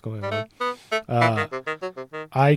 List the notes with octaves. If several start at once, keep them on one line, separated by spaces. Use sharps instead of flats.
G3
A3
B3
A3
E3
D#3
C3
D#3
F#3
C3
D#3